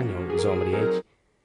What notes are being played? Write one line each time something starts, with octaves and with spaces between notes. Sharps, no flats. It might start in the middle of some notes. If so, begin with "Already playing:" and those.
Already playing: F3 A#3 C#4 F#4
G#4
A#4
G#4
F#3 C4 D#4 G#4 A#4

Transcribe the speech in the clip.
ňou zomrieť,